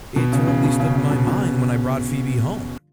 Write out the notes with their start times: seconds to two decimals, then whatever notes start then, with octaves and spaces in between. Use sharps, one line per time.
0.16 B2
0.33 C#3
0.48 C#3
0.63 B2
0.80 C#3
0.95 C#3
1.11 B2
1.27 B2